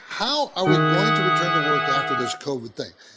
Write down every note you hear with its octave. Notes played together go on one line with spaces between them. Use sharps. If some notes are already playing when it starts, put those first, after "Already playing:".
D#3 G#4 E5 F#5 D#6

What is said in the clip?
How are we going to return to work after this COVID thing?